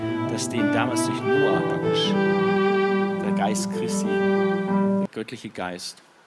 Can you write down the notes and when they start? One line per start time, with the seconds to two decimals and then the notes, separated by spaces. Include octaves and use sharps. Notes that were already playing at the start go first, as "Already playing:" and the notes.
Already playing: A2 E4
0.08 B2
0.25 C3
0.41 B2
0.56 B2 D4
0.73 B2
0.87 B2 E4
1.04 C3
1.20 G4
1.35 D3
1.51 E3
1.67 E3
1.83 E3 A4
2.04 G3
2.14 G4
2.25 F3
2.46 G3
2.68 A3
2.88 G3
3.01 F3
3.09 G3
3.18 F3
3.25 G3
3.56 F3
3.73 F3 A4
3.88 G3
4.00 G3
4.04 A3 G4
4.20 G3
4.35 F3
4.52 F3
4.68 G3
4.83 G3